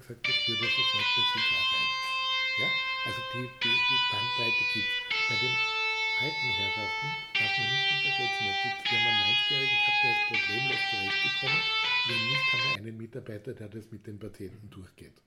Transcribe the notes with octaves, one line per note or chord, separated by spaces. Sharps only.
D5
C5
B4
C5
B4
A4
G4
G#4
G4
G4
G4
A4
B4
C5
C5
C5